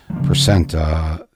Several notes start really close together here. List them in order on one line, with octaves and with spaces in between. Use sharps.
F#3 F3 A#3 C#3